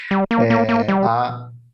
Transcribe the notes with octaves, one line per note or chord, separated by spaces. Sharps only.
G3
A#3
A#3
A#3
G3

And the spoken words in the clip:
é, a